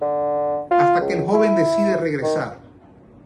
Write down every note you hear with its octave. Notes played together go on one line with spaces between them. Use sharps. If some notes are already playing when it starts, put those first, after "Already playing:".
D3
F4
C#2
E4
D#3